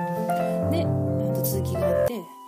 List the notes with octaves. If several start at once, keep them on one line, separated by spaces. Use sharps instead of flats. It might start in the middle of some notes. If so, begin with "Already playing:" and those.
Already playing: F3 A5
A3
F5
C4 E5
G2
C3
F3
A#3
F2
C3 E5
D5
C5